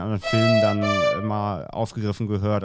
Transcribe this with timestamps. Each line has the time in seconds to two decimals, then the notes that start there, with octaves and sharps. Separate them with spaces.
0.23 E5
0.83 D5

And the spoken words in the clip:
anderen Filmen dann äh, mal aufgegriffen gehört.